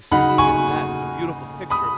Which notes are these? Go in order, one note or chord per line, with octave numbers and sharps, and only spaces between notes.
C#3 F#3 D#4 F#5 B5
G#5 C#6
B5 D#6